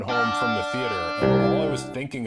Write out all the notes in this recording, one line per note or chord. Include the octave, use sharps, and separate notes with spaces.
D4 D5 F#5 A5 F6
C2